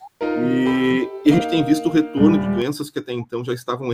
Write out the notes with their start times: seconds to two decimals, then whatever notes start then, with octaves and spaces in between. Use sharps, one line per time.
0.21 D#4 F4 A#4
0.65 G4 A4 B5
1.30 A#3 D#4 F5
2.17 D#1 G3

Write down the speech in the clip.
E, e, a gente tem visto o retorno de doenças que até então já estavam